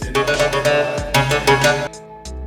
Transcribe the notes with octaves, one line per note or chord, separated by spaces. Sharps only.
C#3
D3
D3
C#3
D3
C#3
D3
C#3
D3